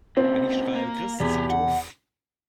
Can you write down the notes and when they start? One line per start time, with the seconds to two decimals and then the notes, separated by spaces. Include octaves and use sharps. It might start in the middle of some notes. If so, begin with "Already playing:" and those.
0.17 A#2 C#3 C4
0.75 A#3
1.20 E2 G4 G#4
1.50 F#5